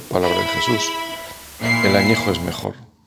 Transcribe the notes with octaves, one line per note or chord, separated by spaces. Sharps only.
E4 B5
A#2 E4 C7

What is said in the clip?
palabra de Jesús. El añejo es mejor.